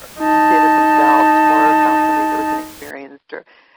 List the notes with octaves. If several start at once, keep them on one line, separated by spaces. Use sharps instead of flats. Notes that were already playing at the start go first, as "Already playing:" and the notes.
D#4 A5